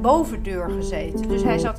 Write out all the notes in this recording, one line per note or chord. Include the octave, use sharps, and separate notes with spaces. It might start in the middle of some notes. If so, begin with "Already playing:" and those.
Already playing: A3
G3
A3
G3
E3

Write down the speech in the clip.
bovendeur gezeten. Dus hij zat